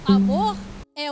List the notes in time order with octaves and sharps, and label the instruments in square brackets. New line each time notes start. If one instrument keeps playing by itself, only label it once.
[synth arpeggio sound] G3